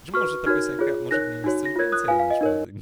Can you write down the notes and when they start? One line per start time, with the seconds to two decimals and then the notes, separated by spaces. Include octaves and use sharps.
0.14 F#4 B4 C#6 F6
0.46 D#4 F#4 A#4 C#5 F6 G#6
0.79 F4 G#4 C#5
1.11 D#4 A#4 C#5 F#6 A#6
1.44 D#4 F#4 C#5
1.65 A#6
1.76 F4 A#4 C#5 G#6
1.92 D#6 F#6
2.08 F4 B4 F5 G#5
2.19 F5
2.30 D#5
2.41 D#4 A#4 C#5